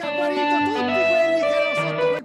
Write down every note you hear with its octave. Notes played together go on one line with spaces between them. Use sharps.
D4
D4
B3
E5
D5
D5
D#3
B4